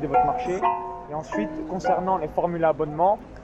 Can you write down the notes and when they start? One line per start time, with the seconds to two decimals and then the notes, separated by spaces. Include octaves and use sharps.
0.14 B4 F#5 G#5 A5
0.62 F#4 F5 A5 A#5 C6
1.32 D#4 D5 D#5 B5
1.84 C5 F#5 G#5